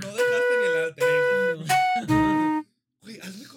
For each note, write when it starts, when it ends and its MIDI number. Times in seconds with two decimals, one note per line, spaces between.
0.18 0.87 71
1.01 1.51 71
1.69 1.98 78
2.08 2.58 63